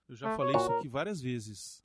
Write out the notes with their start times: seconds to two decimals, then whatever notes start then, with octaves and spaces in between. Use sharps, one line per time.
0.24 A3
0.41 C#5
0.54 A#2 F#4 C#5
0.68 A#4